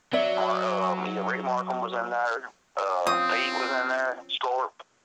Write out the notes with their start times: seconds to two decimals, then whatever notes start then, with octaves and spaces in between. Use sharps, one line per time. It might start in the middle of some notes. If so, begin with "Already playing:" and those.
0.13 F#3 C#5 D5 E5
3.07 F3 C4 C#4 D#6